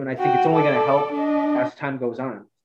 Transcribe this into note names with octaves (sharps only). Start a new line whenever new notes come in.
F#4 G5
A4 D5
D4 D#5